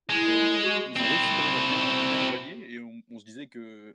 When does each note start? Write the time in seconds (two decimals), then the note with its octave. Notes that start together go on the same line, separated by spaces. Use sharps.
0.10 G#3 E4
0.65 F#4
0.96 C4 E4